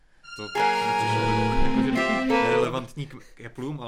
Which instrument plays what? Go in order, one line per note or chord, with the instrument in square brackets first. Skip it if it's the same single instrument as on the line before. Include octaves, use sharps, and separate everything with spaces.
[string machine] F6
[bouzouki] F#3 A#3 G#4 [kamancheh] A#4 G#5
[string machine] A2 B4
C4
[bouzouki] F4 G4 [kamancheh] E5
[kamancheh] A#3 B4 [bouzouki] A4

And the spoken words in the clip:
To mi přišlo trochu jakože nerelevantní k Apple, ale...